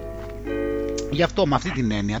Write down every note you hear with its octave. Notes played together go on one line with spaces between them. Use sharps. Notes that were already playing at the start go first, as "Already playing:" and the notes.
Already playing: F4 G#4 B4 E5
D4 F4 A4 C#5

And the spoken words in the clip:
Γι' αυτό με αυτή την έννοια.